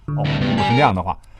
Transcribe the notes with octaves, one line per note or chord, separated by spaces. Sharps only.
D3
C2 A2
G2 C#3 B3
G3 G#5
A#4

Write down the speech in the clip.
哦，如果是那样的话，